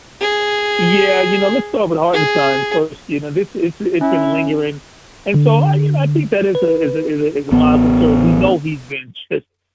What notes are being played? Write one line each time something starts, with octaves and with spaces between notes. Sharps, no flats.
G#4
G#4
C#4 E4
D3
B4
A1 B3